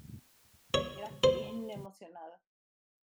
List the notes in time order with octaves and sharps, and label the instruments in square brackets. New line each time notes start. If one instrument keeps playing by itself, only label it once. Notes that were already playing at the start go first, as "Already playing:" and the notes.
[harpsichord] C#5
C5